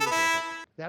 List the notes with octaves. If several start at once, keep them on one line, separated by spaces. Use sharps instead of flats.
A4
B3
E4